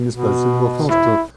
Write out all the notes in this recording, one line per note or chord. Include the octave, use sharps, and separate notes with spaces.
B2
E4